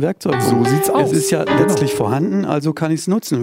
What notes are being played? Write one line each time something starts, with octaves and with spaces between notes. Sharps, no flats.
F#4 G4 G5 A5
G4
D4 D#4 G#4 B4 D5